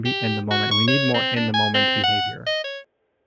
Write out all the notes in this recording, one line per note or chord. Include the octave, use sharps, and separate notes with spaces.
G4
F#4
C#6
C#5
C4
D4
G#5
C4
F#5
D#5
C#5